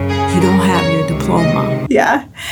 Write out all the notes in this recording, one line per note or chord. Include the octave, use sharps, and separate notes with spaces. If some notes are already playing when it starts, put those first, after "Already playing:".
Already playing: F#2 C#3
G#4
A#4
C#5
C#2 C3 D#3
D#5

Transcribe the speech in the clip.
"You don't have your diploma." Yeah.